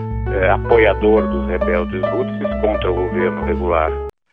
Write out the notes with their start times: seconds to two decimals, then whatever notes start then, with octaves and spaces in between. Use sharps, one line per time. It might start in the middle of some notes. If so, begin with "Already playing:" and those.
Already playing: A2 A4
0.11 B1
0.26 F#4
0.42 A2
0.65 B4
0.71 B1 A4
1.02 G#3
1.17 C#5
1.31 B1
1.61 G#3 D5
1.92 A2
2.03 D5
2.06 E5
2.22 G#3
2.44 D5
2.51 B1 E5
2.74 D5
2.82 A2
2.97 A4
3.12 G#3
3.19 B4
3.42 C#2 A4
3.72 C#2
3.87 G#4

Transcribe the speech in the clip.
eh, apoiador dos rebeldes Houthis contra o governo regular